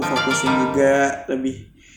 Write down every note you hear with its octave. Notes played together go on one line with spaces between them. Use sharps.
D3 F3 C4 D#4
D5 F5
A#4 D5
D3 G3 A#3 D#4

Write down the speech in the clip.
fokusin juga lebih